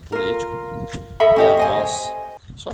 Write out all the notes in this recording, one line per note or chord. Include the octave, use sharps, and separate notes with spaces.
F4 A#4
A4 D#5 E5 B5
C#4 G4 D#5
C5 D#5 G#5